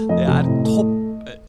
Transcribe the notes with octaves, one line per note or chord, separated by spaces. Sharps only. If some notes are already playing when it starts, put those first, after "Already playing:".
Already playing: A3
F2 D#5
C3
A2
A3